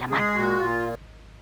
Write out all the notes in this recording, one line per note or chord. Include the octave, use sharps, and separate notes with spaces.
G#3 G#4
A#2 F#4
A#2 F4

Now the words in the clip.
la mano.